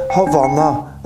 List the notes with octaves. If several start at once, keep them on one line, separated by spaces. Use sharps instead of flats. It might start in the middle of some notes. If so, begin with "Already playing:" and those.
Already playing: C5
G5
D4
G5
D4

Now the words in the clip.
'Havanna'